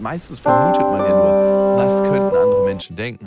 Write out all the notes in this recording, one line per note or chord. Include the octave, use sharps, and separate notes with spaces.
C4 D4 G4
G3 D5
B4